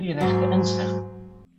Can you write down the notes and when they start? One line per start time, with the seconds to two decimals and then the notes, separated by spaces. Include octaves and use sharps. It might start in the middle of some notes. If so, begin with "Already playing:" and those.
0.21 G#2 F#3